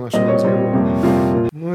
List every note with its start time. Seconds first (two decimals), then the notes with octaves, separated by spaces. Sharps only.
0.13 A#2 G3 C4 D#5
0.28 C#5
0.44 A#2 G3 C4
0.73 F2 C3 G3 A#3
1.03 F2 C3 G3 A#3 F4
1.34 A#2